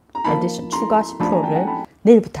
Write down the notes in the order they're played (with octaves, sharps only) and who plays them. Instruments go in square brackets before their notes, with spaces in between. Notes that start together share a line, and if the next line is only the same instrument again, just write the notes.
[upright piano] A#5
[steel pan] F3 A#3 D#4 [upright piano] A5 B5
[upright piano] A#5 C6
[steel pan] F3 A3 D4 [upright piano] A5 B5
[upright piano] G#5 A#5
G5 A5
F#5 G#5
A5 B5